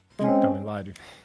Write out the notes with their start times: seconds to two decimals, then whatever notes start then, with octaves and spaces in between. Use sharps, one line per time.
0.19 G#3
0.24 C#4
0.28 C4